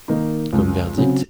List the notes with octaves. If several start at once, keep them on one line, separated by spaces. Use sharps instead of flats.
D#3 A#3 D#4
C#2
C#3 F#3 C4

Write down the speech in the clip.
comme verdict.